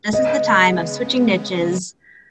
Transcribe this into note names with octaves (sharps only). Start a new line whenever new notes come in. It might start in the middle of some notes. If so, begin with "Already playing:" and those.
C#3 G#3 B3 D#5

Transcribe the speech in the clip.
this is the time of switching niches